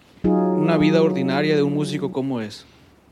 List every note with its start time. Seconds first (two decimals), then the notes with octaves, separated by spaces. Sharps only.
0.24 F#3 D#4 F4 G#4
0.80 F#3